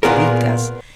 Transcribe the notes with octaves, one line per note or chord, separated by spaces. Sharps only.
A#2 B3 G#4 A#4